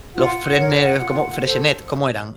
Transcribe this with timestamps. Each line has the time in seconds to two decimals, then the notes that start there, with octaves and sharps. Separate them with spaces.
0.15 F4 F#5
0.57 A#4 C#5
1.00 F4
1.44 A4 C5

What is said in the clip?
los Fresner, ¿cómo? Freshenet, ¿cómo eran?